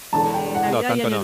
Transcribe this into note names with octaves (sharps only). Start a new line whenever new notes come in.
E1 E2 D3 A5
G5
F#5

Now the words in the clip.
Eh, No, Navidad y tanto Año no.